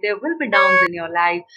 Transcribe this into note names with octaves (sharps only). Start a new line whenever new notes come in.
C#5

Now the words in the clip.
There will be downs in your life.